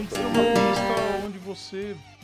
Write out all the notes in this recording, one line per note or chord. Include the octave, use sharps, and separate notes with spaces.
G2
A#3
G3
G3
G3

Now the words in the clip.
Tem que ser uma minha. pista onde você